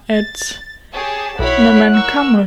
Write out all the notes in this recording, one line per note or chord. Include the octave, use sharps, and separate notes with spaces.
A6
G4 G#4 C#5 A5
B1 E4 C#5 F#5 B5 F#6 B6
A#4 C#6 E6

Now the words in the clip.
at når man kommer